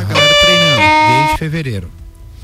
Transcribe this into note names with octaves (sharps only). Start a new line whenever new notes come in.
D5
D#4